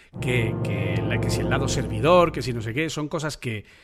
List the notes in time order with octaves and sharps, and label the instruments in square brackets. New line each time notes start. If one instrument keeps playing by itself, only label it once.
[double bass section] B1 A2 C3 D#3 F3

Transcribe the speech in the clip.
que, que, que si el lado servidor, que si no sé qué, son cosas que,